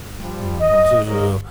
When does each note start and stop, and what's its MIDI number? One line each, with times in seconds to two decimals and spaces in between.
0.21 0.57 53
0.21 0.57 55
0.60 0.99 75
1.06 1.26 55
1.06 1.26 70
1.06 1.26 72
1.06 1.26 73
1.06 1.26 75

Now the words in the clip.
嗯嗯，就是